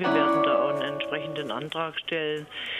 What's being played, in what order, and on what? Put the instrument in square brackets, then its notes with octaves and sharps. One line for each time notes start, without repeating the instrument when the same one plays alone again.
[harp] C#4 E4 C#5 D5 F#5 A#5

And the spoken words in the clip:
Wir werden da auch einen entsprechenden Antrag stellen,